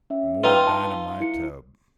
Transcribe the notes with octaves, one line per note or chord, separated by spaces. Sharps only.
C#4 E5
D#4 F4 B4 G5
F5 A5
E4 C#7